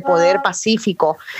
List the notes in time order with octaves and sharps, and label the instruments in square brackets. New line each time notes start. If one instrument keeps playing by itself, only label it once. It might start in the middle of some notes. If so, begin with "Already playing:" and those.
[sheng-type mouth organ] C#4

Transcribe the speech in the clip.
poder pacífico.